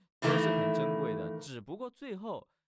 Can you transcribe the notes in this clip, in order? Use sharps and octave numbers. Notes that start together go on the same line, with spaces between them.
A2 D#3 E3 A3 A#3